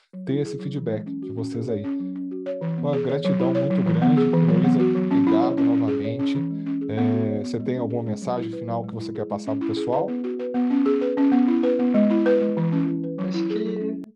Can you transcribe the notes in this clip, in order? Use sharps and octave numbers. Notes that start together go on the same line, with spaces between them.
F#3
E4
G#4
F#3
E3
G#3
C#4
F#4
C#4
G#4
C#5
C#4
F#3
C#4
F#4
C#5
E3
B3
G#4
C#5
F#3
E4
C#5
F#3
E3
B3
G#4
E3
F#3
B3
F#4
F#3
C#4
E4
C#5
C#4
C#4
G#4
C#5
C#4
E3
G#3
C#4
G#4
B3
F#4
C#5
B3
G#3
C#4
G#4
G#3
F#3
E4
B4
F#3
G#3
E4
G#4
G#3
C#4
E4
G#4
B4
B3
F#4
B4
B3
C#4
G#4
B4
C#4
B3
E4
B4
B3
G#3
E4
B4
G#3
E3
C#4
E4
B4
F#3
E4
G#4
F#3
C#4